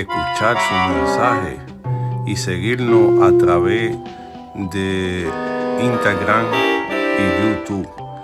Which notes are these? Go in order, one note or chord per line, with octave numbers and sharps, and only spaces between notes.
F4 F5 B5
C#5 E5 F#5 A#5 B5 D6
C3 G3 C#4
C#4 F#4
B2
F4
D#3 G#3 B3
E2 A#3 B3 C#5 D#5
C#4 E4 G4 A#4
D4 E4 G4 C5 D5